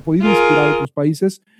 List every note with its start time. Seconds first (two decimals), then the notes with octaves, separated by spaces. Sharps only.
0.21 F4 G#4 A#4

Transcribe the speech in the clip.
podido inspirar a otros países,